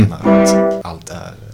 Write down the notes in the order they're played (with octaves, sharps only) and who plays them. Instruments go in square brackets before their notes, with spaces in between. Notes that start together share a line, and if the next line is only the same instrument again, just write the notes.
[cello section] G3 [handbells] C4 E4 G4 B4 E5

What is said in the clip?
menar att allt är